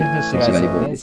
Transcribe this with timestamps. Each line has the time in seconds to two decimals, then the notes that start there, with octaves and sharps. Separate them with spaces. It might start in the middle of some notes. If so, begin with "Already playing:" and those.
Already playing: A2 E3 A3 C#4 G#5
0.33 D#5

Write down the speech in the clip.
欲しがりボーイです。